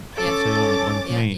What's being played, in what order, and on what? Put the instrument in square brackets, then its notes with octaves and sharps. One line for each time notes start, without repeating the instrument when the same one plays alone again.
[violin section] C#4 D6 A6 [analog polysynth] A4